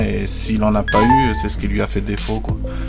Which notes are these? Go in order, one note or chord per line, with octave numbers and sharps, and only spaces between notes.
G#6
B5
G#5
A5